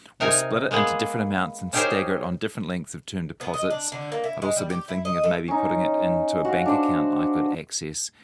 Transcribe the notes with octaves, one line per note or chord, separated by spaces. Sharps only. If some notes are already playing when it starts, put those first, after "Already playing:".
C3 D#4 A#4 G#5
G#3 A#3 B3 G#4
C#4 D#4 G4 G#4 A#4 C5
B3
D#5
D4
D3
A#3
E4
G#3
G3
G4
E4
D#5
A4
C#4 D#4
F#4 F5
D4 C5